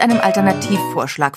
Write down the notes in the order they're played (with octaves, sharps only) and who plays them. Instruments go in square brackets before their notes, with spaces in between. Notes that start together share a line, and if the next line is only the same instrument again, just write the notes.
[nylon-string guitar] C#4 D#5 [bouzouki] D#4 C#5 E5
[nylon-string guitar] G2 C#3
[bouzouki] D4
[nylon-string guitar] B2 D#4
[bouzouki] A#5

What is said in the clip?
einem Alternativvorschlag